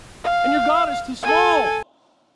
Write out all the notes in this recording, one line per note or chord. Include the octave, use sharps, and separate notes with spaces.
F5
A4 G#5